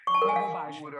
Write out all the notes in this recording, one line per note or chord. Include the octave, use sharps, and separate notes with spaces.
C#6
A5
A#4
G#5
F5